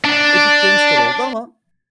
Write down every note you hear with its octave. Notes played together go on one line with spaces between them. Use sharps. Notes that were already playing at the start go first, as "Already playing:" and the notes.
D4